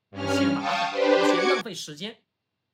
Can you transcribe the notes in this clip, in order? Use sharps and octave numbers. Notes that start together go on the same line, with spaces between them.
G2 C#4 F6
F5 G5 A5 C#6 D#6
D4 G4 B4 C5
F#4 D6 G#6 C#7